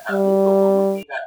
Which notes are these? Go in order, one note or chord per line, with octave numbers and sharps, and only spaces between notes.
G3